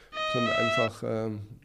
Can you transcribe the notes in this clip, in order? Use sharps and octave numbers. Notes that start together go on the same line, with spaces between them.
D#5
E5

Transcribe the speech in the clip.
sondern einfach, äh,